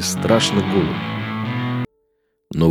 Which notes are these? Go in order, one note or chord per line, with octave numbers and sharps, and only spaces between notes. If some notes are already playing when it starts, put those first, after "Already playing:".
Already playing: F#2
C#3
E4
F#2
E3
A2
A2
B2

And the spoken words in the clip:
страшно голодны. Но